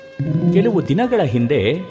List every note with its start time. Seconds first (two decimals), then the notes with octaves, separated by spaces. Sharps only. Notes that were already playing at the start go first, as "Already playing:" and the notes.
0.20 C#3
0.27 D#3
0.34 E3
0.42 F3